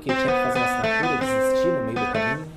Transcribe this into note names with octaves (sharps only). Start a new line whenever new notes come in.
C4
B3
B3
A3
B3
C4
B3
A3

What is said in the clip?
que tinha que fazer uma assinatura, eu desisti no meio do caminho.